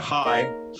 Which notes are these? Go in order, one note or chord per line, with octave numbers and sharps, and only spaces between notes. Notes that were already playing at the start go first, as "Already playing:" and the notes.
A#3 D#4 G#4 A#4 C#5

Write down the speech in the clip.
hi.